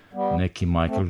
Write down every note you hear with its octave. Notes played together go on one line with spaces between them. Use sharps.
G3 B3
A3 C4